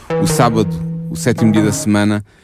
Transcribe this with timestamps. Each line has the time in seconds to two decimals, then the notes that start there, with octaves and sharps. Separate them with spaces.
0.10 E3
0.30 D#3
0.49 E3
1.38 E3
1.43 D#3
1.56 D#3
1.63 C#3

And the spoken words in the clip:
o sábado, o sétimo dia da semana,